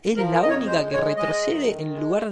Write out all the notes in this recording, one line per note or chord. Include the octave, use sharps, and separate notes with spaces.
F3 A#4
A#4
F2 D#5
C#5
G#3 C5
G#3 C#5
G#3 D#5
F#2
D#3
G#3